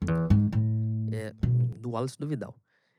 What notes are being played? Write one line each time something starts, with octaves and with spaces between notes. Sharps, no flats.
F2
E2
G#2
A2
B2